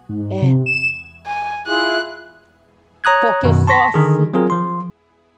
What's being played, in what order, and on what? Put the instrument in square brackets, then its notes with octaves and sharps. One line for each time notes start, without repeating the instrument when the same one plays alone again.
[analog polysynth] G#2
C3
E7
[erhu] G#5
[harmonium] E4 F4 G#4 [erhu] F#6
[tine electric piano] C#5 A#5 D#6 F#6 G#6
F#2 B2 D#3
A5 C6 C#6 A#6 B6
D3 D#3 G#4
F#3 C4 F4 G#4 A#4
F3 C6